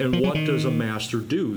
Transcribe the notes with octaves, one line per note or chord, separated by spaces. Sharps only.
F3
F#3
D#3